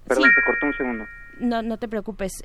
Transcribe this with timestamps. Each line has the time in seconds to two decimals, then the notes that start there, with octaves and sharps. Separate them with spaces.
0.23 F6 G#6 A#6 D7